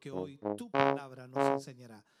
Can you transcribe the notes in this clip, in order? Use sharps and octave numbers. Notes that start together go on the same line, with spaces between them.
F#2
G#2
C#3
C#3